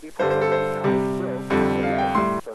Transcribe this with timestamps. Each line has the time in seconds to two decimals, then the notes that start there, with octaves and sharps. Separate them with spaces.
0.19 G2 D3 G3 C5
0.30 C5
0.41 A4
0.52 C5
0.84 C3 G3
1.50 F2 D3 G3
1.83 F5
1.98 G5
2.15 A2 G3 C6